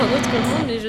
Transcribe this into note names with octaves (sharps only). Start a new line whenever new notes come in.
F#2 A2 C3 B3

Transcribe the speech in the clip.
un autre monde, mais je